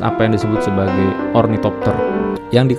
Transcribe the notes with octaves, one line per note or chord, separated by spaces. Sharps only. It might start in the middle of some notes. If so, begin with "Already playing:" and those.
Already playing: E4
F4
F4
E4
B3
C4
D4
C4
B3
A3
B3
G3
A3